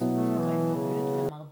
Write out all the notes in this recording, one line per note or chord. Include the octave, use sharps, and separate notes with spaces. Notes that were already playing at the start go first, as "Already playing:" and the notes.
Already playing: B2 F#3 B3 E4
A3
E3
C#3